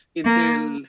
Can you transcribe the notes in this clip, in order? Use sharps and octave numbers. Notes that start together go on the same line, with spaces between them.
A#3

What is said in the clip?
y entre